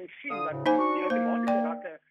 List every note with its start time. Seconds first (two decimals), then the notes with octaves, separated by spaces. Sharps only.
0.30 D3 F5 D#6
0.51 D2 A2 C#3
0.66 C#3 F#3 A#3 D#4 C5 G#5
0.78 D4 F#4 C#6
1.10 A#3 C5
1.47 D5 G5